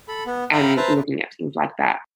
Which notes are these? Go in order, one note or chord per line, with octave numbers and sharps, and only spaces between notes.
A4 B5
B3
E5 F5 G5 A#5 B5
B4 C5 E5 A5 A#5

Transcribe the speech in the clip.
and looking at things like that.